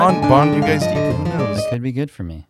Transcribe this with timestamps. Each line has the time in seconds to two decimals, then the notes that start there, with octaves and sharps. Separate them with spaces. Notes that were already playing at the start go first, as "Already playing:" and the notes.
Already playing: G#3
0.09 D3 G#5
0.22 D4 G#5
0.37 D3
0.42 G5
0.53 G#3
0.62 G2 F5
0.81 F3 D#5
0.95 D3 D#5
1.10 F2 C5
1.25 F3 C5
1.39 G#3 D5
1.58 D#5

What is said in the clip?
bond bond you guys deeply. Who knows? That could be good for me.